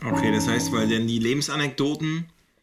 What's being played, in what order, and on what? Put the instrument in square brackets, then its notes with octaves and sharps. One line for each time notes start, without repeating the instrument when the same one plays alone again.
[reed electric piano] G2 E3 C#4 D#4 A5 A#5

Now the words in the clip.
Okay, das heißt, weil denn die Lebensanekdoten